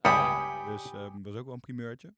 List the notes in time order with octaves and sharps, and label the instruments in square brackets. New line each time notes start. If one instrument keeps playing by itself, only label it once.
[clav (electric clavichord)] C#2 G2 G3 [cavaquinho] G4 B5 D#6 [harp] G#5 C#7